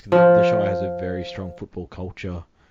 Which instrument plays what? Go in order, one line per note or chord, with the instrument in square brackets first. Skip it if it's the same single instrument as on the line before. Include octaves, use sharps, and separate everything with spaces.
[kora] F3